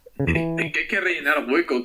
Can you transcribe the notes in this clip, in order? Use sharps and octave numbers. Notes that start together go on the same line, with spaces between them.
C#3
E2
E3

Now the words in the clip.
Que hay que rellenar hueco.